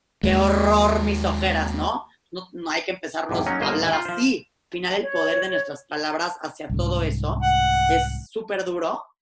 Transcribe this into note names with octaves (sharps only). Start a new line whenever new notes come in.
D#2 G#3
B1 E2 G#2 C3
F#3 A#3 C#4 D#4
G1 A#3 C5 D#5 A#5
D#2 G#2
F4
F3 C5
C#5
C2 G#2 D3
F#5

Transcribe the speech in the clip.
qué horror mis ojeras, ¿no? No, no hay que empezarnos a hablar así. Al final el poder de nuestras palabras hacia todo eso es súper duro